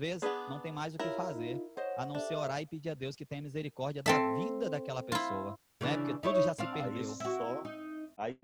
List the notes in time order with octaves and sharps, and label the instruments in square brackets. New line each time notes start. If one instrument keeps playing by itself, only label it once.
[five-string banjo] B3 D4 [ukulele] G#4 B4
[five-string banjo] E4 A#4 [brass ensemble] F4 G4 C#5
[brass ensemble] D#4 F4
[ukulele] C5 D#5 [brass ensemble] C#5 F#5
[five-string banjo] D4 [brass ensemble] G4 A4 E5
[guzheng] C4 A4 E5
E4 F4
[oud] C#3 E3 D4
D#4 E4 C#5
C4 D4 F5
E4 F#4
D#4